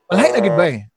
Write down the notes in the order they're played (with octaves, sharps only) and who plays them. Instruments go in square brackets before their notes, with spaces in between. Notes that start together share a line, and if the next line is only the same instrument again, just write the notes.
[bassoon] A#2
B2
A#2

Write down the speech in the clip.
Malay na gud ba eh.